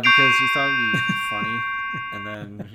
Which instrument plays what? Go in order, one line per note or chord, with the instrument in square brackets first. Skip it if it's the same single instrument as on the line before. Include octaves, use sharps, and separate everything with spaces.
[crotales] C#6 G6 C7 D7 F7